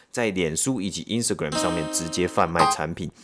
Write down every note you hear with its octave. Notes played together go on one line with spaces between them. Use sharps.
C4 D#4
G#4 G5 C6 D#6